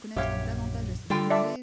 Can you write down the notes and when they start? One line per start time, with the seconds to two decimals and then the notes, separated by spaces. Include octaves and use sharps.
0.16 A#1 F#2 G4 C#5 E5 F5 G5
1.10 D3 G3 F4 G5
1.30 D5 E5 A5